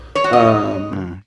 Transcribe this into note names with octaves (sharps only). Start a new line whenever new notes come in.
C#5
F#4
D#5